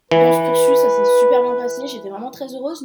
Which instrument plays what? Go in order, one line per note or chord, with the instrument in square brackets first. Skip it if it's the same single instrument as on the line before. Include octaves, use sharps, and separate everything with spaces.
[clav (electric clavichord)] E3 [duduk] B4